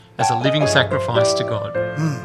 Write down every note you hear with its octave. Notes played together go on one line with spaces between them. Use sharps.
C#5 F#5 G5 A5
D#5 G#5
G#4 C#5 D#5 G#5
C5
E4 G4 D5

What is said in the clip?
as a living sacrifice to God.